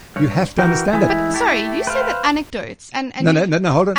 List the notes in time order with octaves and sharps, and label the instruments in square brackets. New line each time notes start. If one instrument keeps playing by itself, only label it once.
[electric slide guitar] G2 C#5
[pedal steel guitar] E3 F#4 A#4 [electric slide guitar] G5
[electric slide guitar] E3 G#3 A3 [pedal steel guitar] E4
[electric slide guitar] A3 G4
[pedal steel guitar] B4 C5 F5